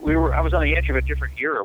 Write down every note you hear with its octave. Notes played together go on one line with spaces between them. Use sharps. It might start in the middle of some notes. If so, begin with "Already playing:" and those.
C2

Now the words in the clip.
We were. I was on the edge of a different era.